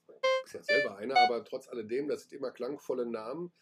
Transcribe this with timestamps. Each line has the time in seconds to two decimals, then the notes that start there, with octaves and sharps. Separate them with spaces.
0.24 C5
0.69 D5
1.16 F#5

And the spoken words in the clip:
Du bist ja selber einer, aber trotz alledem, das sind immer klangvolle Namen.